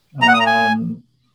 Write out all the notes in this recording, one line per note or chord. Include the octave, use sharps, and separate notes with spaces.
A#5
F#5
D#6
A#5
G#5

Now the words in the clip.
Um,